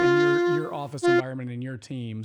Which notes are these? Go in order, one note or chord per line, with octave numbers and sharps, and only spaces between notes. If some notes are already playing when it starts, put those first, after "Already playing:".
Already playing: F4
F4